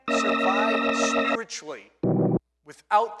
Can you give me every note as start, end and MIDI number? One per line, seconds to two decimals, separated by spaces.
0.08 1.35 58
0.08 1.35 61
0.08 1.35 75
0.08 1.35 76
0.08 1.35 88
0.08 1.35 94
2.03 2.37 47
2.03 2.37 51
2.03 2.37 52
2.03 2.37 54
2.03 2.37 55